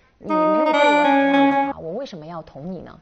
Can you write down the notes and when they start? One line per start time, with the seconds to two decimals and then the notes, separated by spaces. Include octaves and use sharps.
0.30 D#4
0.66 D#4
0.74 D4
1.04 C#4
1.33 C#4
1.51 C#4